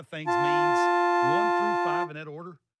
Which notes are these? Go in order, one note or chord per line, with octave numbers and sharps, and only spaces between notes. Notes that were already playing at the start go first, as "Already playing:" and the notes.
F4 A5